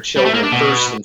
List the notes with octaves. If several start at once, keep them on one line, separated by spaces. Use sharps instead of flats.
G3
A3
A#3
D4
B2